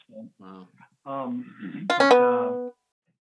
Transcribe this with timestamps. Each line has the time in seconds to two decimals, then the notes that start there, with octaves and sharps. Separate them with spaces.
1.90 F4
2.00 C#4
2.11 B3